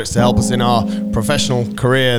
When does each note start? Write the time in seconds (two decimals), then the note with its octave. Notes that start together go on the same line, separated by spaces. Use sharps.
0.17 F#3 G#3 C4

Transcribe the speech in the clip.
it's to help us in our professional career.